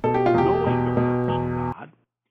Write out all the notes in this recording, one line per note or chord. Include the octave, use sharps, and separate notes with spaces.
B2 A4
G4
F4
E2 G4
B2
B2
E2